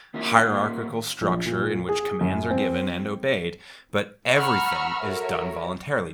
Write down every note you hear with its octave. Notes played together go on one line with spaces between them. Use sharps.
D#3 A#3 F4 A#4 E5 G#5
A#1
A#2
G#4
F#2
C4
F#5 A#5 B5 C#6 E6 F6
F#4 A4 A#4 C#5 E5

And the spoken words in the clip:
hierarchical structure in which commands are given and obeyed, but everything is done voluntarily.